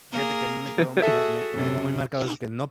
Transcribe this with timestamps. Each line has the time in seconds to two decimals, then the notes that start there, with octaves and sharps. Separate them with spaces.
0.12 A#3 G#4 A#4
1.02 F#4 G#4 A4 E5
1.52 F#2 C3